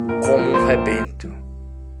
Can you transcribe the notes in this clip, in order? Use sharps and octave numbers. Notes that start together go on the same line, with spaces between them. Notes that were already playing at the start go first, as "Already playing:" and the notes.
Already playing: A#2
A#1 A#4
A#1 A#4
F3 A#4
A#2 C5
A#1